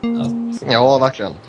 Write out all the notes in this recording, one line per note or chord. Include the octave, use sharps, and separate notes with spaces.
A#3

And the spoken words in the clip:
Att, Ja, verkligen.